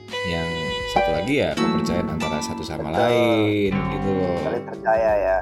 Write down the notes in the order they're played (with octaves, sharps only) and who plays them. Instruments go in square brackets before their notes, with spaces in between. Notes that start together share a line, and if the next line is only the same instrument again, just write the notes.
[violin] B4
[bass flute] D5 [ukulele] G5
[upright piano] E3 F#3 A3 [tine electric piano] A#3 [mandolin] F#4 A5 E6
[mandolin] A5 B5 D6
[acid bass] D3 [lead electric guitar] G3 C#5 [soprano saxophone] C4